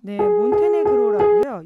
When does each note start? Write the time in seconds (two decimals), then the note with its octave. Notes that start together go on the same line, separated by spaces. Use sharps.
0.19 G#4
0.52 G#4
0.85 G#4
1.20 G#4